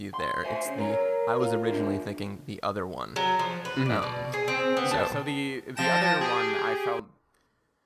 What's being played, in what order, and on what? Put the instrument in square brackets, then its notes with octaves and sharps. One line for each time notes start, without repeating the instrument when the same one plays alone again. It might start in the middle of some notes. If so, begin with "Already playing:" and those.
[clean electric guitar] C6
[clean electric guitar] C5 E5 G#5 [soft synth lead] C7
[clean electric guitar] C#3
[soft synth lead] A#4 [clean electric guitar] C#5 A#5
[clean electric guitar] F4
D#3 G#3 D4
[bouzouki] F#3
F3
B4
D5
B2
G#4
C4
B3
A5
[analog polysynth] F3 A#6 E7 [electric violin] G5 A5
[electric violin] G4 [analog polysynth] G#4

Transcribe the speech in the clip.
you there. It's the I was originally thinking the other one. Mm-hmm. Um, so. Yeah, so the the other one I felt